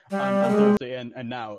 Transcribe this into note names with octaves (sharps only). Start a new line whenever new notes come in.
G3
A#3
G#3